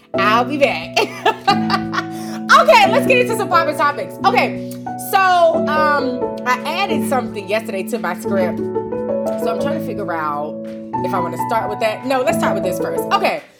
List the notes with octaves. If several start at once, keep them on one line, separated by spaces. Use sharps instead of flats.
B2 F#3 E5
A2 E3 F#5
B2 F#3 E5
F#4
A4
C#5
B2 F#3
F#5
A2 F#3 E5
C#5
B4
A4
A2 F#3 A4
A2 F#3 A4
A4
F#4
A4
B4
C#5
E5
B4
A2 E3 C#5
B2 F#3 A5
B5
A5
F#5
A2 E3 E5
E5
C#5
B4
A4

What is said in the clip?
I'll be back. Okay let's get into some popular topics. Okay so um i added something yesterday to my script so I'm trying to figure out if I want to start with that. No, let's start with this first. Okay.